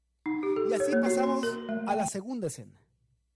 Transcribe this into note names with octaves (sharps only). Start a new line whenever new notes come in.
D#4
G4
A4
C#5
A#3
F#4
C6
A#4
A3
G5